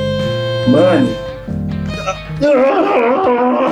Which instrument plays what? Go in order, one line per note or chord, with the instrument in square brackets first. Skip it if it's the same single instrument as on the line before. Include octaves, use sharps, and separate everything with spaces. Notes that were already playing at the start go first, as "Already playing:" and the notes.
Already playing: [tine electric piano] G#1 G2 D3 G#3 [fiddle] C5
[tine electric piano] A#2
G3 D4
G1
F2 D#3 G3 A#3
[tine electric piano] G#1 [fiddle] D#5
[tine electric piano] D#3